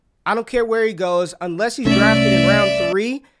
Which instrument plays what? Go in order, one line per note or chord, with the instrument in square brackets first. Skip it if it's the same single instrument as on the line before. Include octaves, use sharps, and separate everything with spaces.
[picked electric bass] C2 A3 C#4 [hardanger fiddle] D5 E5